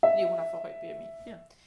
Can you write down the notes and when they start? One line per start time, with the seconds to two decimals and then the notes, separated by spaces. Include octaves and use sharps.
0.03 E5